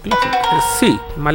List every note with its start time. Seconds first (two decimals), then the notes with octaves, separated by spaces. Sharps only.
0.11 B4
0.22 C4
0.33 F#4
0.43 A#4